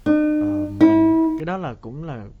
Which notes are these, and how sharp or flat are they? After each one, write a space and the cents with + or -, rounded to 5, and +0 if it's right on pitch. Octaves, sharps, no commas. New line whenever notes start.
D#4 -45
E4 -30